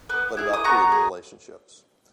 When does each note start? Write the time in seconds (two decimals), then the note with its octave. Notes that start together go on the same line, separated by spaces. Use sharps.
0.09 B3
0.37 E4 G#4
0.53 D#6
0.64 B3 A#5 C#6
0.92 G#4